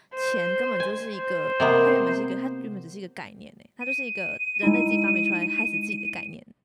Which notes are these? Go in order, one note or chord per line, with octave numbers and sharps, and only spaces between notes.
C5
G#5
C5
C3 A#3 B3
D#7
G#3 D#4 E4